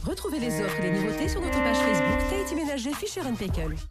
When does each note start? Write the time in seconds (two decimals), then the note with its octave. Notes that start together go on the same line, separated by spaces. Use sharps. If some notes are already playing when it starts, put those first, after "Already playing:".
0.39 D#3 D#4
1.41 C4 D4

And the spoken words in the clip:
Retrouvez les offres et les nouveautés sur notre page Facebook Tahiti Ménager Fisher Pickle.